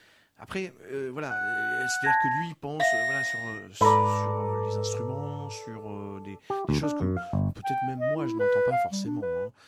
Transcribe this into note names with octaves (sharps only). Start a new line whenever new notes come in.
F#5
A5 G#6 A#6
E5 F5 A#6
G#2 A4 B4 D5 A#5
G4
D2
D4
F#2
F5
G1
G5
D#5
E4
B4
F5
G3
D4
B4